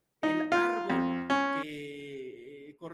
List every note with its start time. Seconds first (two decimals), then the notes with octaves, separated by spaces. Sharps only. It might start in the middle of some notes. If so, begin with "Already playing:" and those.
0.23 D#4
0.52 F4
0.90 F2
1.30 C#4